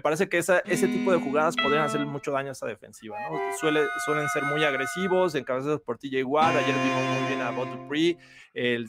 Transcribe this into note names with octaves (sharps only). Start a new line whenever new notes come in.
G#3 B3
A3 E5
D#5 G#5
G4 F5 B5
F5 D#6 F#6
C3 F4